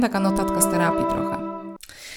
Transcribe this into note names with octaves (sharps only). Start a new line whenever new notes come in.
G3 E4